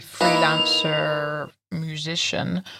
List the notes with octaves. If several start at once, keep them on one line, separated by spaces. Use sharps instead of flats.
A#3 D#4 E4 B4 F7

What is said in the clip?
freelancer musician.